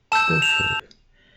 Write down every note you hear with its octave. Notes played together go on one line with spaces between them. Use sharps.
A5 E6 G6 E7
F7